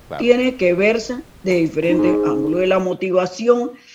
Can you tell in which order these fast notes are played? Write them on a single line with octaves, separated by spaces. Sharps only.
D#4 C5 G#4